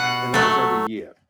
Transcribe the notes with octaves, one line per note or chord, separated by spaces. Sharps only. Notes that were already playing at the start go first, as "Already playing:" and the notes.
Already playing: B2 F#5
F#3 A3